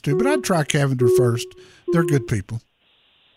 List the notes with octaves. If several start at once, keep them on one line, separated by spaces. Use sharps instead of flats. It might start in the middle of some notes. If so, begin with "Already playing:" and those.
F#4
F#4
F4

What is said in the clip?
to, but I'd try Cavender first. They're good people.